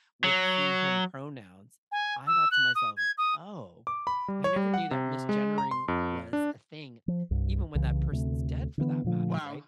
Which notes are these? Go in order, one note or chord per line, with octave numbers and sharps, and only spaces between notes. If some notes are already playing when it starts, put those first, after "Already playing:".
F#3
G#5
E6
F#6
D#6
G#6
D#6
D6
B5
G3
C#5
G3
F#5
C3
G#3
A#5
C6
F2
D4
F3
C2 G2
C2 C#3 E3
D2 C3 G#3 A3
D3 E3 B3
A#2 D3 F3 A3